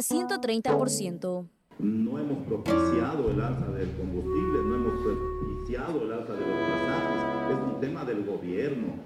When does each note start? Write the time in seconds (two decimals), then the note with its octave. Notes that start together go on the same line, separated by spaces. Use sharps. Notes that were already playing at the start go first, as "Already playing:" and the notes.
0.11 B3
0.68 D3 G#3 A3 B3 C#4
2.66 F2 C#4 E4 D5
3.27 D1 C3
4.20 F#4
6.39 C#2 B3 E4